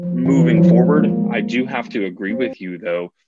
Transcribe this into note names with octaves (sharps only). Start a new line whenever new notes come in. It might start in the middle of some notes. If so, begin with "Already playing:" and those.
Already playing: F3
E3
E3
F#3
F3
G#3
A#3
A#3
C4